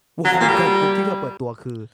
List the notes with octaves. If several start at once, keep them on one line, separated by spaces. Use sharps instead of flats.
F#3
F2
A#2
G3